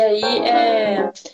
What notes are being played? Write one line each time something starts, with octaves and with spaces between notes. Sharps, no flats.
A4 A#4 C5 C#5 F5 G5
B3 C#4 E4 G#4
D4 E4 D5 F#5 B5
C5
G#3
C#4 F4 G4 G#4 C5 A5